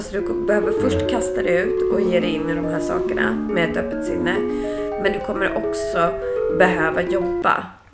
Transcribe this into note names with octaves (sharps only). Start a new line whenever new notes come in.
C5
F4
F4
G#4
A4
D#4
C#5
F#4
C5
F#4
F#4
A4
F#4
A3
A#4
D4
A#4
D4
D#5
F4
F#4
A3
A3
D4
G#4
A#3
C#5
D#4
F4
B3
G#4
D4
D#5
G#4
G5
C5
C5
E4
E5
G#4
E5
G4
G4
B4
A4
D#4
C5
F#4
C5
F4
F5